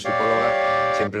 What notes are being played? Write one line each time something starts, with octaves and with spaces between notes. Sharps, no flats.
G4 C#5 D5 F5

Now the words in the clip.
psicóloga siempre